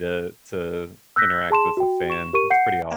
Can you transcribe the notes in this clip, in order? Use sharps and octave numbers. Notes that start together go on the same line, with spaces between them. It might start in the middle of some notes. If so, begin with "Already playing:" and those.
E6 F#6 G6 A#6 B6
G#4 A5 C6 E7
F#4 G5
C#6 E7
G4 A#4 C#6 D#7
F#5 G6 C7 C#7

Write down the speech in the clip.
to to interact with a fan. It's pretty awesome.